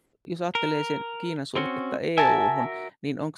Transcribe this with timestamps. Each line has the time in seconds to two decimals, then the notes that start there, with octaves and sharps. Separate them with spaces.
0.55 A#4
1.56 C4 C#4 F#4
2.18 F#4 A#4 E5 G#5 A5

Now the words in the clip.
Jos ajattelee sen Kiinan suhdetta EU-hun, niin